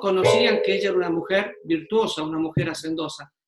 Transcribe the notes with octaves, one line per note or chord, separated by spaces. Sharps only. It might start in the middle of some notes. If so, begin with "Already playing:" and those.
G#4 A4 B4 C5 D5 E5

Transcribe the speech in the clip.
conocían que ella era una mujer virtuosa, una mujer hacendosa.